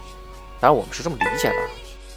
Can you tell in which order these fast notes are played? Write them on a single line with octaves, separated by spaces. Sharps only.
A5 B4 A4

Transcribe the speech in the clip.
当然，我们是这么理解的。